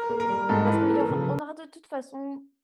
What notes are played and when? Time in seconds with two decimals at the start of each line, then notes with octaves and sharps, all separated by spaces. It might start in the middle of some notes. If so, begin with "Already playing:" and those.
Already playing: A#4
0.09 A#3
0.20 A#4
0.29 G3
0.49 G#2 A4
0.65 E3 B4
0.80 A#4
0.90 A#3 A4
1.10 C#3